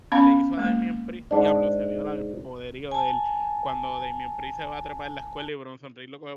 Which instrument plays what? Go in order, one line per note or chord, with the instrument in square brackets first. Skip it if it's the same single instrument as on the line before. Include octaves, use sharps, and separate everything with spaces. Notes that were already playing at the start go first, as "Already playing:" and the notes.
[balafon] B3 C#4 F5 B5
G#3 A#3
[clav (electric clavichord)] G#2 D4
[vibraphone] G#5 A5